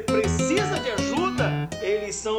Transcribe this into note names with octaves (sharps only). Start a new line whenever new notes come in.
C4
E2
C4
D3
B4
C#4
B3
D3
D#5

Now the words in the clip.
precisa de ajuda, eles são